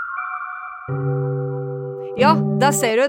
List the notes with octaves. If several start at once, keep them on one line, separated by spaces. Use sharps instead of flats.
F#5 D6
C#3 G4 B4
D3 G#3 G4 D5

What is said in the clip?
ja, der ser du.